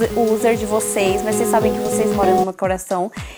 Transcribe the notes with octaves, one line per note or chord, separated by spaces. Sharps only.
G#3
B3
G#3
F#4
G#3
B3
G#3
F#4